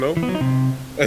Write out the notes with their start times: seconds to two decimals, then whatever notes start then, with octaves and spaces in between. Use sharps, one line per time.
0.17 E3
0.23 B3
0.29 F#3
0.35 D#4
0.41 C3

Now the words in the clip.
know.